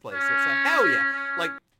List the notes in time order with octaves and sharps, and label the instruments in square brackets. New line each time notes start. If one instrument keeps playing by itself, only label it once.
[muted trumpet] C#4
C#4
C#4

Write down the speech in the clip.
place. So it's like hell yeah. Like